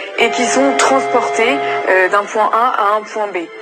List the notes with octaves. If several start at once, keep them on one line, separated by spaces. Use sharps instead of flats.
G#4 F5